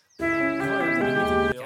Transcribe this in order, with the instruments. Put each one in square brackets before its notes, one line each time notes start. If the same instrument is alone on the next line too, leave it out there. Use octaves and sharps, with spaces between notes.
[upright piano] C#2 [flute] E4
[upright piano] C#4
[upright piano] C#4 [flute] G4
[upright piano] B2 [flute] E4
[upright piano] G#3 [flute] G4
[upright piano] D#2